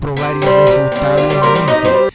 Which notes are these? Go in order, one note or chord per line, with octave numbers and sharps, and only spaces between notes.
C3
G3 C4
C3
G3 C4
C3 F4
G3 G4
G3 A#3 C4 A#4
C4 C5
C3 D#4 D#5
C4 C5
G3